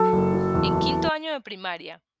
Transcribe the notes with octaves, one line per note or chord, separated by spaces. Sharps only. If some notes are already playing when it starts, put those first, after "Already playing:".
Already playing: F#3 A4
F#1
F#3
E2
E3